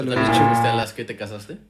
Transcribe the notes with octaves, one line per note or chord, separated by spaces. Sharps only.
A2
A#2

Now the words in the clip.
¿Tú Lo del también te chi- fuiste a las que te casaste?